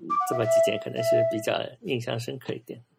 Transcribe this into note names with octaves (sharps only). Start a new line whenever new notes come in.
D6
F#5
E5
E5
E5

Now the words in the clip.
这么几件，可能是比较印象深刻一点。